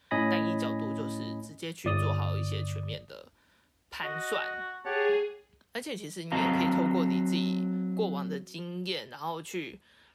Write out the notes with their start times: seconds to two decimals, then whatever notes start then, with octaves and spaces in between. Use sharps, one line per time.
0.11 A2 C#4 D#5 G#5 B5 A#6
1.85 G1 D5 D#6
4.03 F#4 D#5
4.85 G4 G#4 C#5 F#5 A5
6.32 F#3 C4 D#5 F5 A5 A#5